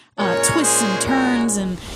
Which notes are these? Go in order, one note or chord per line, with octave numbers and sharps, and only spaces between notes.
A#2 G#3 C#4 A#4 C#5
G#4 C5
F#4 A#4